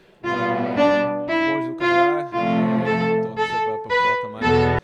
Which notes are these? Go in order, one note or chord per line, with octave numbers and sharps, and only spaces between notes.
B2 G3 B3 F4
D4
E4
F4
C3 F3 A3 F4
A4
A4
B4
E2 B2 B3 A4